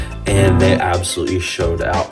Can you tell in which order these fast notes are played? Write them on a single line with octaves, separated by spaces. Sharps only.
B2 F#3 E3 F#2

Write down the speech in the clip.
and they absolutely showed out.